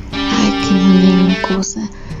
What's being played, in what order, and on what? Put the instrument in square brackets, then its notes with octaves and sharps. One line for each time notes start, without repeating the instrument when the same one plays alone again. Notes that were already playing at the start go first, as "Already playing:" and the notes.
[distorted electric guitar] G3 G4 [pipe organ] C#4
[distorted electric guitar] A3